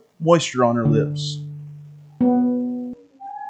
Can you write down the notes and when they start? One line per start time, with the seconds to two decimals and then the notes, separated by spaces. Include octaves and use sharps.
0.85 D3
2.21 B3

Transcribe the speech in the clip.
moisture on her lips.